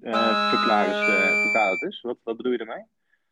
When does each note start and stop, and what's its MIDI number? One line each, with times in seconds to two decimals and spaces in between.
0.13 1.55 56
0.13 0.74 88
1.02 1.82 98